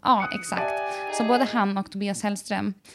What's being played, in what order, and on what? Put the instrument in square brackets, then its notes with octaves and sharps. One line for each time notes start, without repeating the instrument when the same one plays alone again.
[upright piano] D#6 F#6 C#7
[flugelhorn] G4 [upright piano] D5 E5 A5 [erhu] G#5
[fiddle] D#4 G#4